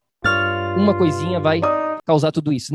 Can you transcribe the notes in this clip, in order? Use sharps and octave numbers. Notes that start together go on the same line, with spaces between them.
G2 F4 C#5 F6 A6
D#4 D5 D#6